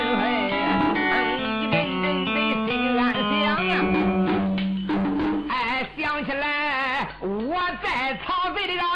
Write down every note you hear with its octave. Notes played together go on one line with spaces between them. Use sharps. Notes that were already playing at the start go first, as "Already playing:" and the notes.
Already playing: B3 D4
C#4 E4
D4 F#4
A3
E3
F#3
A3
B3
G#3
F#3